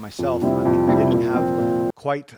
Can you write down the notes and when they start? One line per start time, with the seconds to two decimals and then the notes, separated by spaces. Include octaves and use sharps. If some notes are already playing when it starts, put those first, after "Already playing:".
0.19 F2
0.42 C3 G3 C4 E4
0.65 F2
0.87 C3 G3 C4 E4
1.11 A#2
1.34 F3 C4
1.58 A#2